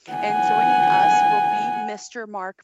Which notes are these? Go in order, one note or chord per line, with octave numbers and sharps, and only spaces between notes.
F#5 G#5